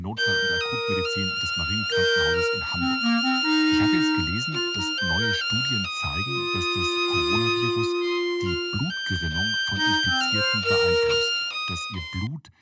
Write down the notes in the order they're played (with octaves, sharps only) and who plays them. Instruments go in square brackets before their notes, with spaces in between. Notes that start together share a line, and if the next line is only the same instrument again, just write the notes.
[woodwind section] A#4 [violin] G6
[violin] D#6
F6
[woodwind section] A#4 [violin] G6
[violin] F6
[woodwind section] C4
A#3
C4
D#4
[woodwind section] F4 [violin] F6
[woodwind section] D#4
[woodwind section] C5 [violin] G6
[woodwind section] A#4
[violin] F6
D#6
[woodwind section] F4
[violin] C6
F6
G6
G6
[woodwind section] D#4 [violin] G6
[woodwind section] C4
[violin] F6
[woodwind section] C5
[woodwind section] A#4 [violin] F6
[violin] F6
D#6
C6